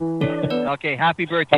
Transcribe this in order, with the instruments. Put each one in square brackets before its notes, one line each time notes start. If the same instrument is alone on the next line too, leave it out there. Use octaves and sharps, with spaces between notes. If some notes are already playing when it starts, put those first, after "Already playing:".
Already playing: [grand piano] E3
[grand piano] D4 [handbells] A4 C#5
[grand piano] B3 [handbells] B4 D5